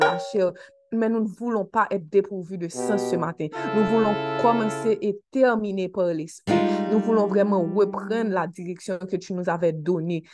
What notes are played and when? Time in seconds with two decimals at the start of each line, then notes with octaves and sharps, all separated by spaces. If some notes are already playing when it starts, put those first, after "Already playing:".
0.01 A#4 C#5 G5
2.75 B2 G4
3.54 C#3 E4 F4 A4
6.47 G3 G#3 D#4 F4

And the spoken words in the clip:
la chair, mais nous ne voulons pas être dépourvus de sens ce matin. Nous voulons commencer et terminer par l'esprit. Nous voulons vraiment reprendre la direction que tu nous avais donnée.